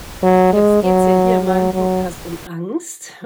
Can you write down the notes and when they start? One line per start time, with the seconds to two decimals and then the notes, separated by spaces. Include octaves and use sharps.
0.23 F#3
0.53 G#3
0.84 F#3
1.44 F#3
1.74 F#3